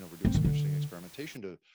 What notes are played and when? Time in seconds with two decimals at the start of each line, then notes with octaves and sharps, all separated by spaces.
0.25 C4
0.35 D#3
0.45 D3